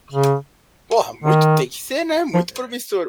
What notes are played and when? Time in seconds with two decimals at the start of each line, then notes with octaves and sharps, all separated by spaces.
0.12 C#3
1.24 D#3
2.34 F3